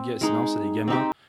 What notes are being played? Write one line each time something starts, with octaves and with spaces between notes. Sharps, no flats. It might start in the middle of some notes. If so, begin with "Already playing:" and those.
Already playing: C4
G#3 D#4 G#4
C4 D#4 G4